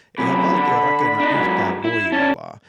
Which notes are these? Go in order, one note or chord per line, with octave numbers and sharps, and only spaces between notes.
F#2 C3 B5
D3
D4 D#4
G#2 F#3
E4
C#4 D4 A5